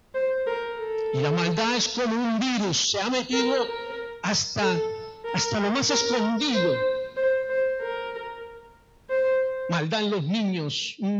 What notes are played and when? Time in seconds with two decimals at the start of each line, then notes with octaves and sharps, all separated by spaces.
0.14 C5
0.47 A#4
0.78 A4
3.33 A#4
3.65 A#4
4.61 A4
5.25 A#4
5.90 A#4
6.54 C5
7.17 C5
7.50 C5
7.81 A#4
9.09 C5